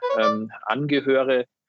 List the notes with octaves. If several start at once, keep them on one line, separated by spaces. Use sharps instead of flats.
B4
C#5
D5